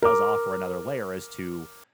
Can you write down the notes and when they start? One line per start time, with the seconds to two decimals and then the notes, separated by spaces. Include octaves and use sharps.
0.02 A#4 D6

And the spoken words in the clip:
does offer another layer as to